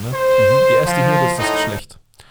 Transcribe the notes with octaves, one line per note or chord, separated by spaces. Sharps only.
C5
F3
A2 D#4